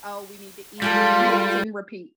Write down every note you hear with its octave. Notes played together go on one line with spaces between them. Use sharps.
G3 G#3 F4 G#4 A4